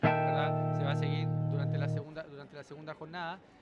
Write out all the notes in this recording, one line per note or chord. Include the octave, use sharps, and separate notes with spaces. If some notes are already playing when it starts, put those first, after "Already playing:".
A#2 D#3 A4 E5 G5 A5